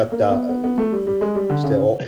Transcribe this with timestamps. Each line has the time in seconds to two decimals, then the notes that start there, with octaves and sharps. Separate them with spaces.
0.12 A#3
0.30 B3
0.49 B3
0.64 B3
0.78 A3
0.92 G3
1.07 G3
1.21 G#3
1.35 G3
1.50 D3
1.64 C#3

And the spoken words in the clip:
hatta işte o